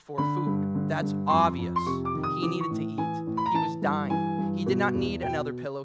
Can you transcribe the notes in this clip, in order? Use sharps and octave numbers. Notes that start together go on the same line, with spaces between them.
D3 B5
G2
D3
G2
F2 C6
F2
C6
C3 C#6
D6
D#3
D#6
E3 D6
C#6
A2
E3 G#5
A2
B5
A#5
E3 A5
G2
E3 G#5
G2
B2
E2
B2 G5